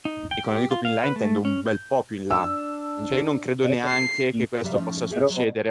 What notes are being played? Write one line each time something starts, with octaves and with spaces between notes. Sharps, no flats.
D#4
G5
G4
F4
F5
B4
A3
C#4
G6
D4 E6
C7
C3 F#3 G3 E5 F5
F3 A3 A#3 C#4 D#4
G4 G#4 E5
F#3 G#3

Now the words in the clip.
E quando dico più in là intendo un bel po' più in là. Cioè, io non credo neanche che questo possa succedere